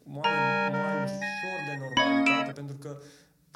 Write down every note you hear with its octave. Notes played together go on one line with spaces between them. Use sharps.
G3 A#4 G#5 A#5
A#4
G#5 A#6
A#3 C#4 D#5 B5 C#6
B5 E6 D7 E7